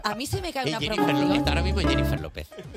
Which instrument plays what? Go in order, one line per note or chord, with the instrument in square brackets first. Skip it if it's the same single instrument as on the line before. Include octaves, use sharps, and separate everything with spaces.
[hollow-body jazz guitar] C#3 G#4 [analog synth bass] D4
[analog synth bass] D2
[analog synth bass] C#2 [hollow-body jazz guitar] D3 E4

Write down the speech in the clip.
A mí se me cae Eh, una Jennifer Lo- promoción. está ahora mismo Jennifer López.